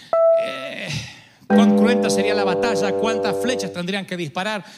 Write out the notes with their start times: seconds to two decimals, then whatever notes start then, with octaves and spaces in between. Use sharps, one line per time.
0.13 E5
1.50 G2 G#3 B4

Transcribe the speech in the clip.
eh, cuán cruenta sería la batalla, cuántas flechas tendrían que disparar.